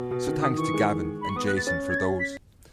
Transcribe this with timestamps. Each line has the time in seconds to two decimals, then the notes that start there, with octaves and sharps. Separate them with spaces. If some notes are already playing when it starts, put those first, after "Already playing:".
Already playing: B2
0.11 B2
0.26 D#3
0.42 D#3 D#6
0.57 E3 C#6
0.74 G#3
1.21 B5
1.29 C#6
1.36 B3 D#6
1.47 F#6
1.56 A6
1.67 C#4 A6
1.89 G#6
1.98 A6
2.20 B6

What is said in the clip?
So thanks to Gavin and Jason for those.